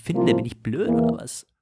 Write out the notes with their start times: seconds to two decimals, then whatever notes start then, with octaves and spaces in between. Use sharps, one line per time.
0.12 C2 C3 F3 A#3 F4
0.85 E2 E3 A#3